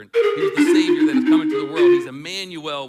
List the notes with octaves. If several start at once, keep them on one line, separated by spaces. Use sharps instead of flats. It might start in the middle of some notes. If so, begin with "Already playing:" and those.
A#4
G#4
G4
D4
F4
D#4
F4
D#4
C4
D#4
G#4
F4